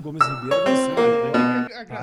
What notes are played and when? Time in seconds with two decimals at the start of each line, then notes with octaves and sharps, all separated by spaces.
0.21 E6
0.51 C#5
0.66 C4
0.97 A#3
1.34 B2